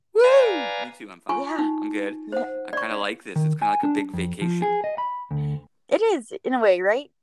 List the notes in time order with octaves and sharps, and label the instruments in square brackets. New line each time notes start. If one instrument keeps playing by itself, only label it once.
[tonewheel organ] B4 D5 F5 G#5 A#5
[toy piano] F4 G#5 C#6
D#4
C5 F#5
D5 C#6
[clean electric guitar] D#3
G#5
D4
F2
F3
G#4
D#5
B5
D2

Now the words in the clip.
Woo! Me too. I'm fine. Yeah. I'm good. Yeah. I kind of like this. It's kind of like a big vacation. It is in a way, right?